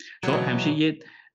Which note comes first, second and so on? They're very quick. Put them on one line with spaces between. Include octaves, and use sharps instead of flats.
F#3 E3 B2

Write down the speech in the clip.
چون همیشه یه